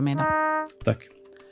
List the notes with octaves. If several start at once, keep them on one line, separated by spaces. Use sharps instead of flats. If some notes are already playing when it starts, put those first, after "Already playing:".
D#4